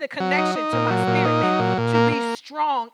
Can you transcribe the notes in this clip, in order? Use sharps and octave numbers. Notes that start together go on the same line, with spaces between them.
F#3
D#4
D#4
A#2
F#3
A#2
D#4
F#3
A#2
A#2
A#3
A#3